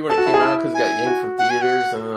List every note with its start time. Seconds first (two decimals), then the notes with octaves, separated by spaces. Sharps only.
0.09 A4 A5
0.18 F#4
0.26 E4
0.34 G#4
0.42 E4
0.74 G#5
1.06 F#4
1.39 F#5
1.50 G#5
1.62 F#5